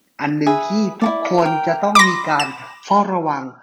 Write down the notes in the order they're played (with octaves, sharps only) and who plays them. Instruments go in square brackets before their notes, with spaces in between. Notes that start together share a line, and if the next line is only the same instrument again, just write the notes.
[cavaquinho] G#4 B4 E5
E4 F#4 D5
A#4 G5
[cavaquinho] B5 C6 [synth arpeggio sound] D6 A#6
[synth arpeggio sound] E7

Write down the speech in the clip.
อันหนึ่งที่ทุกคนจะต้องมีการเฝ้าระวัง